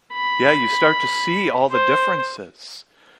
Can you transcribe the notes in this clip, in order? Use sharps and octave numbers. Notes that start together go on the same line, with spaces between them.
B5
C5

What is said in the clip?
Yeah, you start to see all the differences.